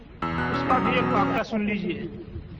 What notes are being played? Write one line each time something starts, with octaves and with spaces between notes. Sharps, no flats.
E2 E6
B2 F#6
C#4 E6
F#3 D#6
E2 E6
B2 D#6
E6
C#4